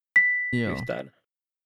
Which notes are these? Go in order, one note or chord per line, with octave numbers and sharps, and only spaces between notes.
B6